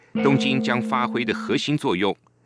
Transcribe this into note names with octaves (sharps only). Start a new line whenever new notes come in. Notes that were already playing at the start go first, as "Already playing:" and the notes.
A3 A#4 C5 F#5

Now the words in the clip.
东京将发挥的核心作用。